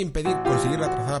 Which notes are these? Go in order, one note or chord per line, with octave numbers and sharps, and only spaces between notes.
A1 F#4
F4 G4
A1
F4
A1
F#4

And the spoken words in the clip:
impedir conseguir la trazada